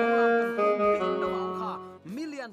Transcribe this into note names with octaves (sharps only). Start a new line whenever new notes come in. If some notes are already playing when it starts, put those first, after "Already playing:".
Already playing: A#3
G#3
G#3
F#3
F#3